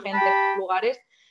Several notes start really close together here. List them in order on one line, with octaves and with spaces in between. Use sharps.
A5 B5 G5 G4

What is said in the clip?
gente en nuevos lugares.